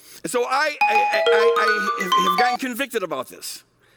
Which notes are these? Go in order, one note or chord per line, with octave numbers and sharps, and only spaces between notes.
G#5
G#5
E5
A#4
C6
D#6
F#6
D6
B6
C6
D6
F#5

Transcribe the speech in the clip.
so I, I, I, I, have gotten convicted about this.